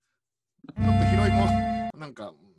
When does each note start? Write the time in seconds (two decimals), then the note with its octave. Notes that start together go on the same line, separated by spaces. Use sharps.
0.78 C2 G2 C3 A3 F5